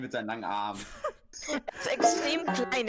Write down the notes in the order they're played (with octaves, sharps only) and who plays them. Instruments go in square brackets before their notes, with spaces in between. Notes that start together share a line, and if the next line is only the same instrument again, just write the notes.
[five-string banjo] E4 A4 F5
F#3 G4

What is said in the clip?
mit seinen langen Armen. Er ist extrem klein,